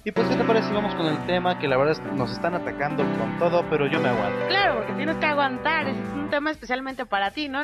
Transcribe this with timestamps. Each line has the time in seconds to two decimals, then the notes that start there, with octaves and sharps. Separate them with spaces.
0.16 C3 F#3 E4
0.30 D4
0.43 C4
0.57 D4
1.11 B2 F#3
2.05 A2 G3 D4
2.53 D4
2.90 C4
2.99 C3 E3 G3 D4
3.93 B2 G3 B4
4.18 C5
4.41 D5
4.64 B4
4.88 B2 G3
5.82 A2 G3